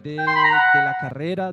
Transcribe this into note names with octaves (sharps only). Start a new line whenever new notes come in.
G5
C6
B5
A#5
F#5